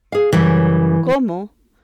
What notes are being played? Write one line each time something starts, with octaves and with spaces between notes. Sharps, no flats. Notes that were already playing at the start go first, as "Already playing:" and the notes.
G#4 F5
F#2 C#3 E3 G3